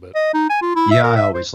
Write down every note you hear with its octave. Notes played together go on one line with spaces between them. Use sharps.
D#5
D#4
G#5
F4
E4
E5
A#4
E5
C5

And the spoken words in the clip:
bit? Yeah, I always